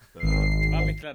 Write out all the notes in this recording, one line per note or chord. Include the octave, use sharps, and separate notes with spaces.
G#1 C7